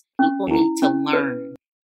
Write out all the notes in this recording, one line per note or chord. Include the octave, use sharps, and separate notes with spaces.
C#4
E4
C#4
B4